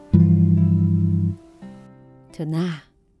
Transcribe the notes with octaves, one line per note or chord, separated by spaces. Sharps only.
G2 E3 F3